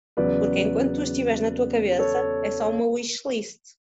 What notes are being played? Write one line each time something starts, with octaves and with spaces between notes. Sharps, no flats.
E2 C#3 F#3 B4 D5
A4 C#5